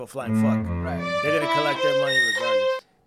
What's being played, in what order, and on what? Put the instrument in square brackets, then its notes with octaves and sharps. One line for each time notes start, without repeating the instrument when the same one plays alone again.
[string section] A2
F2
D5
E4
C5
A#6
C5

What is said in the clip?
a flying fuck. Right. They're gonna collect their money regardless.